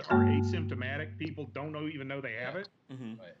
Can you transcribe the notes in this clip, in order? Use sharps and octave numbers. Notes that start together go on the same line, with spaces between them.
G2 G#3 A#3 F#4 F6